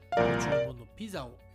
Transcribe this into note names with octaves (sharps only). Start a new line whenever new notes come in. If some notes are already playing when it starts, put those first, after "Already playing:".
F5
C2 A#2 F3 A#4 D5
D5